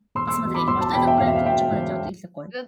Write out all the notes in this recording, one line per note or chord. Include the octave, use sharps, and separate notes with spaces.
E1 C6 E6
C6 E6
E2 B2
B5 D6
E1 C6 E6
A5 C6
E2 B2 G5 B5
E5 G5
E1 F5
E5
F5
E2 B2 E5 G5
E1